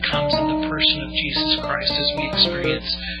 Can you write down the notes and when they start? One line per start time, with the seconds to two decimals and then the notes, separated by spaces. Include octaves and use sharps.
0.13 D4
0.33 D#4
1.36 D#4
1.58 D#4
1.63 D4
1.90 D4
2.17 D#4
2.33 G3
2.45 F3
2.64 D#3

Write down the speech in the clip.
comes in the person of Jesus Christ as we experience